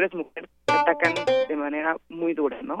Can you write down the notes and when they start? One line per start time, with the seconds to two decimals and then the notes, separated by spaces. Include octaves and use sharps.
0.68 D4
1.05 E4
1.16 D4
1.27 C4